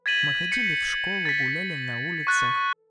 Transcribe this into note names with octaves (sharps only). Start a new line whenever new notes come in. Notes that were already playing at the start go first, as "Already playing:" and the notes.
G#6 A6 B6 D#7 F#7
G6 B6 C#7
A6 B6
C#6 F#6 A6